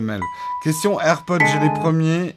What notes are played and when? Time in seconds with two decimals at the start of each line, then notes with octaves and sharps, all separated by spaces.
0.22 B5
1.40 D3 G#3 G#5 A5 B6 C#7